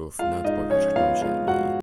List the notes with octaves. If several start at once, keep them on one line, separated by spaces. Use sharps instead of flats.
G#3 F4 F5
G#2 D#4 D#5
F3 C#4 C#5
B3 F4 F5
G#3 F4 F5
G#2 F#4 F#5